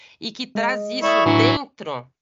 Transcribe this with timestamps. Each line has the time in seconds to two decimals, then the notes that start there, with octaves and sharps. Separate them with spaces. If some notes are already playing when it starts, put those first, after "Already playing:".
0.55 G#3 D#5
1.03 E4 D5 C#6 D#6
1.26 A2 E3 F#3 D4 C#7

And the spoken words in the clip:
e que traz isso dentro